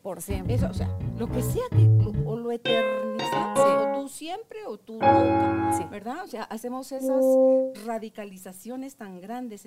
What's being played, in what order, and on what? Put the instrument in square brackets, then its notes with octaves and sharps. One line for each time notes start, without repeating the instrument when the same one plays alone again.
[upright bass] C#4
A2
F#3
F#2
A#1
B1
A3
A2
G#3
D3
[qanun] C5
A#5
G#3
C#4
[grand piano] F#2 A2 C#5 G#5
[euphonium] C4